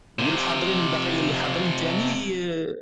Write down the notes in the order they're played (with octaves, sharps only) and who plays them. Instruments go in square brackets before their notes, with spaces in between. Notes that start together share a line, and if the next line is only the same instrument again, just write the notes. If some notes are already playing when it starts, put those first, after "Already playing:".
[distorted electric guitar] F2 C3